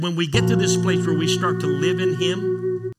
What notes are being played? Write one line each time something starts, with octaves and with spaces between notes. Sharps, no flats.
A#2 F3 F#4